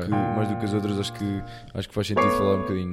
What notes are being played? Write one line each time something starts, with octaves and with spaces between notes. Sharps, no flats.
A#2 G5
A3 B3 C#5 D6 C7